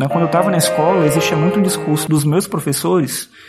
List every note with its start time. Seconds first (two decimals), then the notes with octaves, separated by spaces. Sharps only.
0.10 D#3 D5 F5
0.36 C5 D#5
0.63 F3 C5 D#5
0.89 A#4 D5
1.15 G#4 C5
1.69 D#3